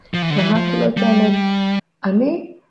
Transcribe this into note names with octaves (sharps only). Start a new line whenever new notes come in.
F3
E3
D3
E3
F3
G3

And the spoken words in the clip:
כי אמרתי לו את האמת, אני,